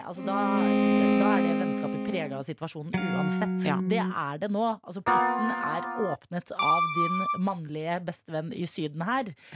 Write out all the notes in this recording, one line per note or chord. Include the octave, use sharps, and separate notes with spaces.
G#3 C4
F#3 F5
A#3 B3 F4
D6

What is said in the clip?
altså da, da er det vennskapet prega av situasjonen uansett. Ja. Det er det nå. Altså Porten er åpnet av din mannlige bestevenn i Syden her.